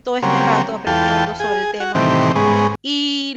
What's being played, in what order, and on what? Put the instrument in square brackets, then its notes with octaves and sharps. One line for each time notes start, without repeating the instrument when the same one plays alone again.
[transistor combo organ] C#3 F#3 G3 A#3 C4
E2 F4 A4 G5
G#4
F#4
A2 C3 D#3 E3 G3 C4
G#2 G#3 B3 C#4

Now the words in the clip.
todo este rato aprendiendo sobre el tema, y